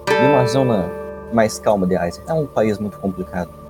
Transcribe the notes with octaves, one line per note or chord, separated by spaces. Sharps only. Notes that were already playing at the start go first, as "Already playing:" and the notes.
G3 A4